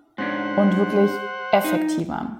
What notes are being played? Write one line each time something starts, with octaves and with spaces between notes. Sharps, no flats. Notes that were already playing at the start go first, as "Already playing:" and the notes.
G#2 C#4 D4 C5 F#5
D#4